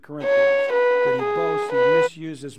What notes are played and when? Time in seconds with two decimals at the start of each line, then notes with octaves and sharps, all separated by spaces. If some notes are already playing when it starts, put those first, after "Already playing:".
0.24 C#5
0.74 B4
1.23 G#4
1.73 B4